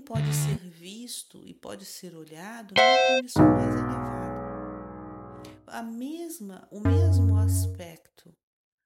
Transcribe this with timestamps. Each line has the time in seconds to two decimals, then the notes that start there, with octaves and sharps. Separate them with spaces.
0.15 D2
2.77 C5 E5 F#5
3.36 B1 G#2
6.85 F#2